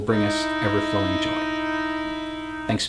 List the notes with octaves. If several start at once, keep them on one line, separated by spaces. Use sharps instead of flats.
D#4 E4